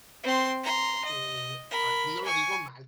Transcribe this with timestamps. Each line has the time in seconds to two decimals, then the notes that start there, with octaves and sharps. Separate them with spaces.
0.23 C4 C6
0.64 A#5 C6
1.04 D#5
1.71 A#4 B5
2.24 G#5 C#6